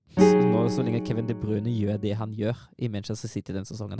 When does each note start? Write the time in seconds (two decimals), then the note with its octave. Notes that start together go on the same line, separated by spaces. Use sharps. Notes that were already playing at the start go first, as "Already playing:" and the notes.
0.17 F#3 D#4 G4 G#4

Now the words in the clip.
nå, Så lenge Kevin De Bruyne gjør det han gjør i Manchester City denne sesongen,